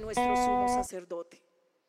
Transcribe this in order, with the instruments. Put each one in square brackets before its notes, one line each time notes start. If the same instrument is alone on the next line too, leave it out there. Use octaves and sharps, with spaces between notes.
[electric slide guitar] B3